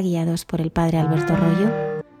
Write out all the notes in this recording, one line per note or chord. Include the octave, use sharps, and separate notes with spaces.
D3
F4
G3
D#3